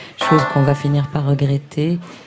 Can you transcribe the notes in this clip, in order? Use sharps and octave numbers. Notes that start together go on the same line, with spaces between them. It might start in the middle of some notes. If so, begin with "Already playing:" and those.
C3 A3
D4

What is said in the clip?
choses qu'on va finir par regretter.